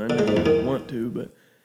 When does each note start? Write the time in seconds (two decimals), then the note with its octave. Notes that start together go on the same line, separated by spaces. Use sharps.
0.10 D3
0.19 G#3
0.28 G#2
0.37 E2
0.46 D#3